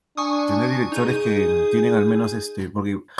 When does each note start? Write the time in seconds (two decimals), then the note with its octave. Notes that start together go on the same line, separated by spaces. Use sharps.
0.17 D4 G#5 C#6 D#6
0.92 D#4 G#4 G6 D#7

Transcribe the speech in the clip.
tener directores que tienen al menos este, porque